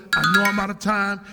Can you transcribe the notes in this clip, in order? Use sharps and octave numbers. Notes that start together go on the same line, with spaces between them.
F6 G#6
D#6 F#6
F6 G#6
A#6 C#7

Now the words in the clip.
I know I'm out of time.